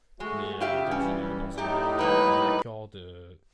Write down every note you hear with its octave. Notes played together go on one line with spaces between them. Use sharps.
G#3 A3 F#4
C#3 F4 G4 E5
E3 G3 C#4
A2 A3 D#4 G4
F3 G3 A#3 B4